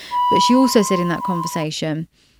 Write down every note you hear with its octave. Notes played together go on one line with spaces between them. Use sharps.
B5
C6
B5
C6
B5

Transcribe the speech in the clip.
But she also said in that conversation,